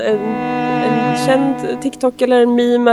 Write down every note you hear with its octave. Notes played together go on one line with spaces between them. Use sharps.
D#3 B3